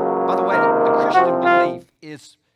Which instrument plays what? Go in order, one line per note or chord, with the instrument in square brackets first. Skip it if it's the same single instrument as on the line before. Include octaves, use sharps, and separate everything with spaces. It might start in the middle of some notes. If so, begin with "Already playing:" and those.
Already playing: [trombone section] C#2 C#3 F#3 A#3
C#2 C3 D#3 A#3 A#4
C2 C3 F3 C4 F#4
F4